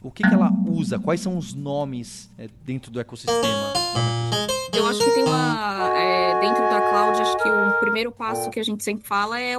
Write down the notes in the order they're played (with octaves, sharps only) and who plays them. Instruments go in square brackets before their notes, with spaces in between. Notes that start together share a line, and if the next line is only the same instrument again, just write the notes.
[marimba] F#3 G3 A3 B3
[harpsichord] A#3
C#4
F4
A#2
G#3
C5
G#3
A#4
D#3
[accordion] F#4 [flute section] A4 D#5 G#5
[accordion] A#4
[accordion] A#2 [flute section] A4 G5